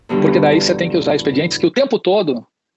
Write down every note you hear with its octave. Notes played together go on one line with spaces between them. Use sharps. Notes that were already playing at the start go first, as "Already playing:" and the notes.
E2 G2 B2 D3